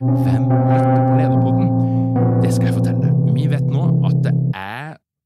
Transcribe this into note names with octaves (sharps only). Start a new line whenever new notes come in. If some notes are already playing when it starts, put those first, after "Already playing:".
Already playing: B2 C4
C#4
B2 C4
B3
C4
A#2 F3
A#2 F3 B3
C3 E3
C3 E3